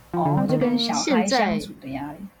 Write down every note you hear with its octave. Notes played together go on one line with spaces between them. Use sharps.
F3
D3
C4
D#3
A#3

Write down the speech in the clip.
哦，就跟小孩相处的压力。